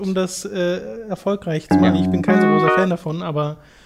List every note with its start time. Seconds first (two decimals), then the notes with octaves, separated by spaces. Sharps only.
1.71 F#2 D4
2.28 G#3 F#4
2.67 A#4 D#5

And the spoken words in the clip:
um das äh, erfolgreich zu machen. Ja. Ich bin kein so großer Fan davon, aber